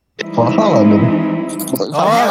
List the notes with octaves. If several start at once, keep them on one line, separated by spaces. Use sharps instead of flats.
E3 G3 G#3 C4 D#4 E4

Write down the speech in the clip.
Valhalla dong. Oh,